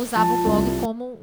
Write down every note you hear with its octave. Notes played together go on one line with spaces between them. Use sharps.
F3 A5
C2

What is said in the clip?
usava o blog como